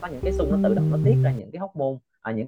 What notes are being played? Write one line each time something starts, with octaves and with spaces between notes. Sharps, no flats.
C2 G4
G3
D#3
C3